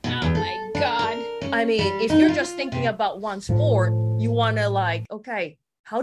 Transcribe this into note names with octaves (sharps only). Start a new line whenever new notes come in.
B2
E2
A4
D4
A#4
C#4
G3
D#4
F4
C3
A2 F3